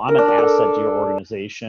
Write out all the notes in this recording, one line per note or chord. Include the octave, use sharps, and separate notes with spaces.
A#4
D4
D5
A4